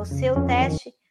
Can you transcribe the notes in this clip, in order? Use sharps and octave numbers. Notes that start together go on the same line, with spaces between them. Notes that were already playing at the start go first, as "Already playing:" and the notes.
Already playing: F2
C#3
F2 C#4
D#3